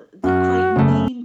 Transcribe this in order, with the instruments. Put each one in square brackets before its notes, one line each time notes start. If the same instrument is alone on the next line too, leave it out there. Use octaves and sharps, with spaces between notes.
[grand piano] F#2 [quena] F#4
[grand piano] F#2 [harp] C#3 A3